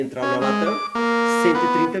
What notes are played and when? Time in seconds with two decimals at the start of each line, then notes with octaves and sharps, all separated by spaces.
0.22 C#4
0.41 G#3
0.66 D6
0.95 A#3
1.55 B3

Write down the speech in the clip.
entrar na Latam 130